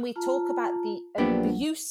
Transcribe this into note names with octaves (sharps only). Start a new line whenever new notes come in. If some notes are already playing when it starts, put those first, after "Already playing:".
F4 A5 A#5
A#1 F#3 B3 D4 G4